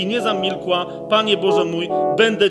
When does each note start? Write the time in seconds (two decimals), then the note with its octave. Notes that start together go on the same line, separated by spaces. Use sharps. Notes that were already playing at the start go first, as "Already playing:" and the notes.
Already playing: C#2 C#3 E3
0.17 D4 F#4
1.46 G#2 E3 E4 G#4
1.88 D4 F#4